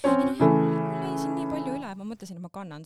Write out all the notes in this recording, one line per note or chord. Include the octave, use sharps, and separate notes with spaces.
C4 C#4 C#5
C#3 E3 A3